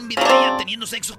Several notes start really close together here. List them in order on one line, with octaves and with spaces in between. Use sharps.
C#3 F#3 D4 C4